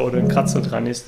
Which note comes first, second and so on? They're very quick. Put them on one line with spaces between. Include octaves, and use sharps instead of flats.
F3 F#3 G#3 C#3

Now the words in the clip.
oder ein Kratzer dran ist,